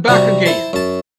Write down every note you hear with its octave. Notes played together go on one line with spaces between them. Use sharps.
C3 G3 F#4 A#5
E4 C5 A5
F#2 A5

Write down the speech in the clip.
back again.